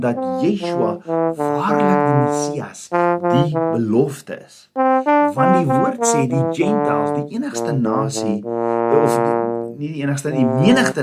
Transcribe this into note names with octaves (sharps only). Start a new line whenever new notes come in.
C4
F3
E3
D3
D3
F3
F3
E3
C4
D4
C4
C4
A#3
E3
D3
A#2
A2
A2
A#2
C3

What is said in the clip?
dat Yeshua waarlik die Messias, die belofte is. Want die woord sê die gentiles, die enigste nasie of die, nie die enigste die menigte